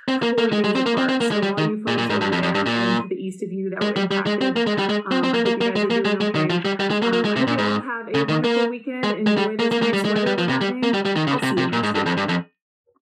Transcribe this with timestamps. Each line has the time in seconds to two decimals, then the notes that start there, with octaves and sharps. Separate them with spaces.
0.08 C4
0.23 A#3
0.38 A#3
0.53 G#3
0.64 G#3
0.75 C4
0.86 A#3
0.98 C4
1.09 C4
1.21 A#3
1.31 G#3
1.43 G3
1.58 D#3
1.88 A#2
1.98 A#2
2.10 G#2
2.21 G2
2.32 F2
2.43 F2
2.55 G2
2.66 A#2
3.82 G#3
3.96 G3
4.11 G3
4.26 G#3
4.41 C4
4.56 A#3
4.67 G#3
4.79 G3
4.89 G#3
5.11 C4
5.24 C4
5.34 A#3
5.46 A#3
5.61 A#3
5.76 G#3
5.90 A#3
6.05 G#3
6.21 G#3
6.35 D#3
6.50 F3
6.65 G3
6.80 G3
6.91 G#3
7.02 A#3
7.13 A#3
7.25 G#3
7.36 C3
7.47 A#2
7.58 G#2
8.14 C#3
8.29 D#3
8.44 A#3
9.03 G#3
9.27 G#3
9.38 G3
9.59 A#3
9.71 A#3
9.82 A#3
9.93 G3
10.05 G#3
10.16 G#3
10.27 G3
10.38 F3
10.49 C3
10.61 G3
10.83 A#3
10.94 G3
11.05 G3
11.16 D#3
11.27 C#3
11.43 C3
11.58 C3
11.73 A#2
11.83 G#2
11.95 G2
12.06 F2
12.17 G2
12.29 F2